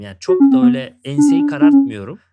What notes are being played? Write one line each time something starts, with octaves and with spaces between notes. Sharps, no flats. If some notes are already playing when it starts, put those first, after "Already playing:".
F#4
C#4
C4
B3
D4
C#4
D4
D4
C#4